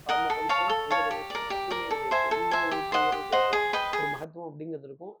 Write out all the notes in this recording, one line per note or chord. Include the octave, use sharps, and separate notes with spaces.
A#4 D#5 F#5
A4
C#5 F5 A5
A4
C#5 F5 A5
G4
A#4 D5
G4
A#4 D5
A4
C5 E5 G#5
A4
C5 E5 G#5
G4
C5 D#5 F#5
G4
C5 D#5 F#5
G#4
B4 D#5 G5
G#4